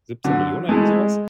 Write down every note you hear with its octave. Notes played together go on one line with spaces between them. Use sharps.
D3 F#3
G#3 A3 E4 G#4